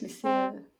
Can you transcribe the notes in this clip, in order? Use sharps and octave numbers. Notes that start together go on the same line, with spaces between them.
C4